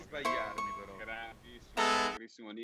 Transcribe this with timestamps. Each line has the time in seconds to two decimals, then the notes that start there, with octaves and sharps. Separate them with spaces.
0.25 E4 C5 C#6
0.58 C#6
1.77 G#3 B3 A4 E5 A#5